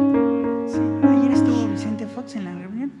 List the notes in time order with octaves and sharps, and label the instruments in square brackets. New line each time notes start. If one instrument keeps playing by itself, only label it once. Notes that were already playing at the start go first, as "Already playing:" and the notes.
Already playing: [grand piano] G#2 [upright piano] C#4
[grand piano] A#3
A#3
G#2
[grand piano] C4 [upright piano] C#4
[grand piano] G#2